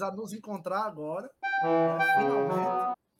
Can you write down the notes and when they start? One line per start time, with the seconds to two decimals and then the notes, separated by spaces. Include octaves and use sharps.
1.43 G5
1.62 E3
1.99 G5
2.16 C#3
2.48 F#3
2.64 B3